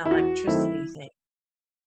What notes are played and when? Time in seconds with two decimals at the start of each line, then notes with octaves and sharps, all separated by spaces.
0.05 E4
0.11 E2 F#4
0.47 D#3 F#3 A3 C4 E4